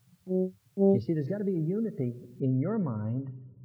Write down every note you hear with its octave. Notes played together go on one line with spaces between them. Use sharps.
F#3
G3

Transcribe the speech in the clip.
You see, there's got to be a unity in your mind